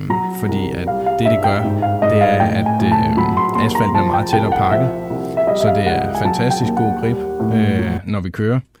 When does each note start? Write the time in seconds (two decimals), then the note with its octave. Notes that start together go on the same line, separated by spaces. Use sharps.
0.10 F#3 A#5
0.49 C2
0.87 G3 F5
1.06 F5
1.25 G2 E5
1.44 G5
1.64 G#2
1.82 F5
2.02 G#2 D#5
2.21 F5
2.40 A2 G5
2.66 G#5
2.79 A2
2.92 A5
3.17 F#3 B5
3.37 C6
3.55 D#2 C6
3.75 A#5
3.94 F3 A5
4.14 G5
4.32 C2 G5
4.52 F#5
4.71 F3 E5
5.10 C2
5.37 E5
5.47 G3 D#5
5.60 E5
5.68 F5
5.86 C#2 F#5
6.15 G#5
6.25 F#3 A5
6.50 G5
6.63 D#2
6.77 F#5
7.02 G3
7.40 A2
7.79 F#3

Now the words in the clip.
fordi at det, det gør, det er, at øh, asfalten er meget tættere pakket, så det er fantastisk god grip, øh, når vi kører.